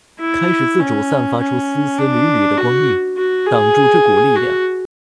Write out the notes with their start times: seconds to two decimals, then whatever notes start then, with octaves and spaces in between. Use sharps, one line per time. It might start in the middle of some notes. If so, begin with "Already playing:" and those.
0.20 E4
0.80 C#4
1.39 C#4
1.98 D4
2.58 F#4
3.17 F#4
3.47 G#4
4.36 F#4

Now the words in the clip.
开始自主散发出丝丝缕缕的光晕，挡住这股力量。